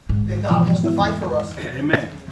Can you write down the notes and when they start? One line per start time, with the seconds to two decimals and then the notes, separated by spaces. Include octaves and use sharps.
0.09 G#2
0.50 B2 E3 F3
0.83 B3 E4
1.00 E2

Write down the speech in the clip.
that God wants to fight for us. Amen.